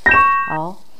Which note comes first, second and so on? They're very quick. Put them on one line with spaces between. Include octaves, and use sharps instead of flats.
A#6 G6 E7 C#6